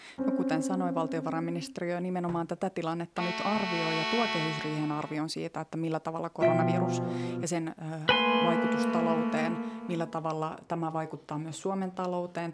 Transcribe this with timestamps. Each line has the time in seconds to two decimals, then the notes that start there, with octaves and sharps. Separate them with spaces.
0.18 C4 C#4
3.18 A3 F#4
6.41 B2 F3 F4 E5 G5
8.09 A3 A#3 B4 G#5 C6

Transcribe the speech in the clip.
No kuten sanoin, valtiovarainministeriö nimenomaan tätä tilannetta nyt arvioi ja tuo kehysriihen arvion siitä, että millä tavalla koronavirus ja sen vaikutus talouteen, millä tavalla tämä vaikuttaa myös Suomen talouteen.